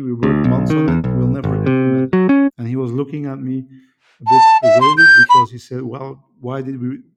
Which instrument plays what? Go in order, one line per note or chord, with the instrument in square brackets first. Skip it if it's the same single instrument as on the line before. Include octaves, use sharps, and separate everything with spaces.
[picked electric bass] D2
B1
D#3
E2
B1
G#1
C3
F#3
C#4
[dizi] A5
E5
C6
G6
B5